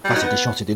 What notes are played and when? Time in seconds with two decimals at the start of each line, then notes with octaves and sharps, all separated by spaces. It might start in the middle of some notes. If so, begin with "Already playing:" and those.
0.04 G3
0.10 F#3
0.16 D#4
0.22 B3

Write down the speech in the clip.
Enfin, c'était chiant, c'était